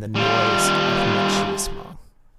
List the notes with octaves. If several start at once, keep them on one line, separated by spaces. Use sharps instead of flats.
G3 F4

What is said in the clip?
the noise of machismo.